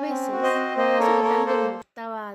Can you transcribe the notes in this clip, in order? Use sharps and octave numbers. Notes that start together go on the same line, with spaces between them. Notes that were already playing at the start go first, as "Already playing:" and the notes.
Already playing: C#4
C4
F#4
C5 D#5
C4
A#3 C5 D#5
A4 A#4 C#5
A#3 A#4 C#5
A#3 A4 C5